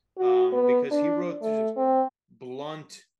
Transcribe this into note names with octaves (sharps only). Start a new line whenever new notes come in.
F#4
B3
D4
A3
C4